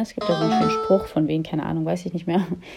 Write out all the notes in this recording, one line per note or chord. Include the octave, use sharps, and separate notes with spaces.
G#3
G4
A3
F#4
A4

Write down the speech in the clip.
es gibt ja so einen schönen Spruch von wem, keine Ahnung, weiß ich nicht mehr,